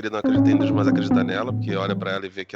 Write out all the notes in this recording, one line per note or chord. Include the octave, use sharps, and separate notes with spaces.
C4
A2 C#4
F3 D4
C#4
A2
C4
F3
A2 B3
F3
A2
F3
G3